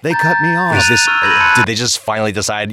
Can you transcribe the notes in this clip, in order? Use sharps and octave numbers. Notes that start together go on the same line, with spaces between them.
A#5 G6 A6
F#6 A6 D7 D#7 F7
C#6 E6 F6 G#6
B5 G6 G#6 A#6 D#7 F#7
A5 B5 C6 F#6 C#7 D#7